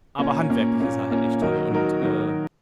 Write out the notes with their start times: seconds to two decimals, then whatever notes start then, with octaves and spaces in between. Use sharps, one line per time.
0.19 A#2 A#3 C#4
0.50 A#2 A#3 C#4
0.80 A#2 A#3 C#4
1.11 A#2 A#3 C#4
1.41 D#3 F#3 D#4 F#4 A#4
1.71 D#3 F#3 D#4 F#4 A#4
2.01 D#3 F#3 D#4 F#4 A#4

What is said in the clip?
Aber handwerklich ist er halt echt toll und äh,